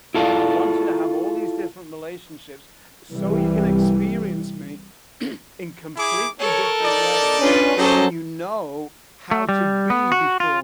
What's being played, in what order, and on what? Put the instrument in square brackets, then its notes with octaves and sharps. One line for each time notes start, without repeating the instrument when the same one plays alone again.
[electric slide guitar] E4 F4 A4 D5 F5
[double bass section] C2 E3 G3
[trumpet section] E4 G#4 D6
[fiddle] A4 A#4 [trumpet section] C#5
[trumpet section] D#4 D5
[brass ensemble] C#4 D4 [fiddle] F4 B4
[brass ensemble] F#2 F#3 C#4 [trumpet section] D#4 G4 D#5 [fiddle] A4 C5
[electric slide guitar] A3
G3
B3
F#4
F4